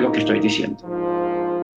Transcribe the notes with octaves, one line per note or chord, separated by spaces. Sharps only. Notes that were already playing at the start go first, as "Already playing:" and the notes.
Already playing: C2 A#2 A#3 D#4
A#1 G#2 F3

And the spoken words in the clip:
es lo que estoy diciendo.